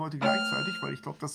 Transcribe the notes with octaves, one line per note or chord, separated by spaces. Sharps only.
A3 C#5 G5 F6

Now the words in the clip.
Leute gleichzeitig, weil ich glaube, das